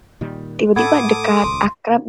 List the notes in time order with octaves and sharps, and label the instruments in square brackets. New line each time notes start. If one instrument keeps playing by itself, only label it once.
[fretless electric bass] A#2 D#3 G3
[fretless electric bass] A2 A3 [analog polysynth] A4 [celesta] F#5 B5 G#6 [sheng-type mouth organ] D6 D#6
[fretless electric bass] D#1 C#2 [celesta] C6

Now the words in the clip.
tiba-tiba dekat akrab